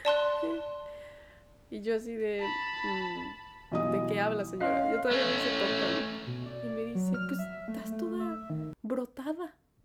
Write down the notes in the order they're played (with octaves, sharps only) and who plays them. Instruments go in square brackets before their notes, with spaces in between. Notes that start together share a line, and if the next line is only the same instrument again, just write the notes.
[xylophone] D5 A5 C6 F#6
[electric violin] A5 B5
[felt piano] B1 D#5 D#6 [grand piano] E3 G3
[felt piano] C#4 D#5 F#6 [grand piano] C#5 C6 C7 [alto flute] F5
[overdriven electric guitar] A3 C#4
[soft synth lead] B2
D5
F#3
F6
E5
A3
A3
E5
D#3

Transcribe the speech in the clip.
Y yo así de... Mm, ¿De qué habla, señora? Yo todavía me hice tonta, ¿no? Y me dice, pues estás toda brotada.